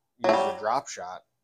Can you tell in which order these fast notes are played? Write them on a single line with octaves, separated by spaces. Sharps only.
F#3 A3 G3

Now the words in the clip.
use the drop shot.